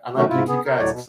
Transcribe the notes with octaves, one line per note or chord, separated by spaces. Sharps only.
B2 D#3 F#3 A3 C#4 F#4
G#2 E4 F4
B3 G#4
A#4
D2 A2 F#3 C#5 D5
B2